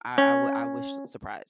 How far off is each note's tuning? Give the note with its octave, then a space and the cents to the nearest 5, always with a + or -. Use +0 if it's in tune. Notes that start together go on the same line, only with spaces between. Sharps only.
C#4 -5